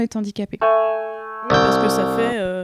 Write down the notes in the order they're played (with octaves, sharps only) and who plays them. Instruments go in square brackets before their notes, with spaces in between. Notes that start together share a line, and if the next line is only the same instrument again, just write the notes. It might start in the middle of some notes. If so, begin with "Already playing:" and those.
[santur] A3 G#5
[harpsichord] C2 G5